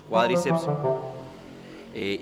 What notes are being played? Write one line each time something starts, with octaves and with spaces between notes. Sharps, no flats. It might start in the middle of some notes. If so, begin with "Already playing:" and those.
F#3
F3
E3
D3
C3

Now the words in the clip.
cuádriceps eh,